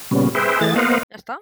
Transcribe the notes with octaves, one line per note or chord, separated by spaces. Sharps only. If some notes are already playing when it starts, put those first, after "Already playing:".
A#2 C#3 G3 B3 C#4
G#4 B4 C5 E5 G5
E3 A3 G#4 A6
A#3 B3 C5 D#5 F5 F#5